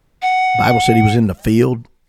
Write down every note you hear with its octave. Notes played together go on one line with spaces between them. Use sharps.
F#5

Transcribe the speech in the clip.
The Bible said he was in the field.